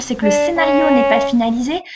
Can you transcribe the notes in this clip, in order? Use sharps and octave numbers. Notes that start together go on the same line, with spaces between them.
D4
C#4